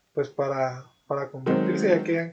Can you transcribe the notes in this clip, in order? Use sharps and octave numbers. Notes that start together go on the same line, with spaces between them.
D#3 F#3 G#3 C4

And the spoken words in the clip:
pues para para convertirse, ya que han